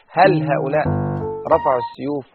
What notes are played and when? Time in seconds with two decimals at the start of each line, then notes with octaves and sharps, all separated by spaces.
0.24 D#3
0.85 G1
1.20 A4
1.52 A#5